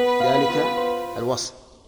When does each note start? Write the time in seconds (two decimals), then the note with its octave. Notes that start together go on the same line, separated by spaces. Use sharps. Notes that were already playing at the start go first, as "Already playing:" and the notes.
Already playing: B3 B4
0.20 F5
0.49 F4
0.77 C5